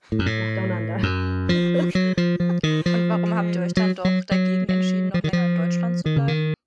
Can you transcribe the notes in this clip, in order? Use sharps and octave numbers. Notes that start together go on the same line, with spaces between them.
A2
F#2
A2
F#2
F3
F#3
F3
F3
D#3
F3
F#3
F#3
F#3
F#3
F3
D#3
F3
D#3
C#3
D#3